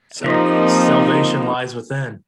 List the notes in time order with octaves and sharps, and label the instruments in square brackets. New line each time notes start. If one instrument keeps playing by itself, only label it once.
[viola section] F3 A#3 C4 D#4 G4